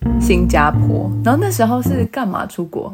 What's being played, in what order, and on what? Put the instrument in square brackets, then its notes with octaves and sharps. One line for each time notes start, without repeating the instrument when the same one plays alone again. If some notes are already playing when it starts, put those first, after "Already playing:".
[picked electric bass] B1 A#3
A2 D4
G2 F3 C4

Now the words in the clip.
新加坡，然后那时候是干嘛出国？